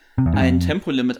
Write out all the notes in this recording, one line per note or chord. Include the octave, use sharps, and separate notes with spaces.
C3
E2
G#2
F2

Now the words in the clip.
ein Tempolimit